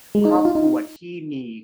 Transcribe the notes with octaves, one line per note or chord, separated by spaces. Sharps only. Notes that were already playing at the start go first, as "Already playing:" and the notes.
G#3
D#4
D#4
F4
D#4